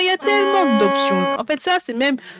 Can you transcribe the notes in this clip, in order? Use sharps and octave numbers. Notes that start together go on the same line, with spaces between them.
C#4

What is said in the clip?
Il y a tellement d'options. En fait, ça, c'est même